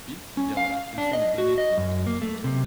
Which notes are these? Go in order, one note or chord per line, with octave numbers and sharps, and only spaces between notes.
C#4
F5
D4
D#5
F#4
D#5
F#2
A#3
A3
C3